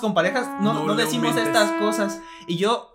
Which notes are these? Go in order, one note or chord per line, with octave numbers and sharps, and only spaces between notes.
C#4
E4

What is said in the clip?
con parejas, no, No no le decimos aumentes. estas cosas. Y yo,